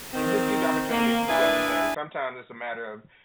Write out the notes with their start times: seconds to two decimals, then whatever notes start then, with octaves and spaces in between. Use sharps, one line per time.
0.14 D#3 C4
0.91 A#3
1.28 D4 E4 G#4 B4 E5 G#5